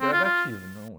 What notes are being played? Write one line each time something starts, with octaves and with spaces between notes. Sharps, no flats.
C4
F4
F4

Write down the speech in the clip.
gradativo, não,